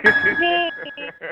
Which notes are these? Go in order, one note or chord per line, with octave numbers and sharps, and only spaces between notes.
G#6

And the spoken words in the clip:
Me,